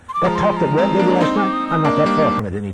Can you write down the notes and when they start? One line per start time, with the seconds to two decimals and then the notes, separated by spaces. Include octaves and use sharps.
0.09 C6
0.14 D6
0.24 F3 G#3 A#5
0.35 C6
0.57 A#5
0.78 G#3 C4
0.99 A#3 D4
1.10 D4
1.21 C4 D#4 C6
1.37 D6
1.53 D#6
1.68 D#6
1.85 A#3 D4 D6
2.06 G3 A#3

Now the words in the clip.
that talk that Walt gave you last night, I'm not that far from it any